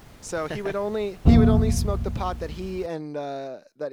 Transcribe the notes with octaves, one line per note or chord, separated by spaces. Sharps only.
D#1 B1 F2 A#3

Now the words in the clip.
So he would only he would only smoke the pot that he and uh, that